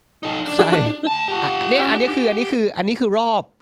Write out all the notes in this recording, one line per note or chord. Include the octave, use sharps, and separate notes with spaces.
D#4 A4
D4
D2 A5
G4 F#5